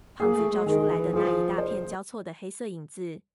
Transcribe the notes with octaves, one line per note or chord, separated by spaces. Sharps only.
A#3 G#4
A3
G#3
D#3 G#4
E3
F3 G#4
C5